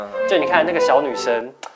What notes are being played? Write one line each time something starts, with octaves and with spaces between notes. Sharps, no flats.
C5
E2 B2 A3 C4 E4
B4
B2 G3 A4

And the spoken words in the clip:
就你看那个小女生。